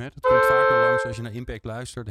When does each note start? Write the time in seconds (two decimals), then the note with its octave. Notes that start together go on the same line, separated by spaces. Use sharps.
0.25 A4 C5